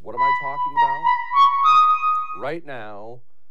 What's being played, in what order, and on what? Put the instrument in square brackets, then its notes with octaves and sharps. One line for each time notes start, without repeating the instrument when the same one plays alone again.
[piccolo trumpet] B5
A#5
B5
C#6
D#6